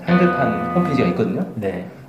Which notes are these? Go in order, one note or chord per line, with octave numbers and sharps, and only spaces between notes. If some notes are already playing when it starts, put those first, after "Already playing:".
F2 B3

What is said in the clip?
한글판 홈페이지가 있거든요. 네.